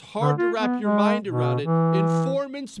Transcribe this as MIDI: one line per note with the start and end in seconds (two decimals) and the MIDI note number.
0.21 0.33 50
0.38 0.50 65
0.58 0.77 59
0.82 1.15 56
1.26 1.57 47
1.62 2.33 52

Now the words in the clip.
hard to wrap your mind around it. Informants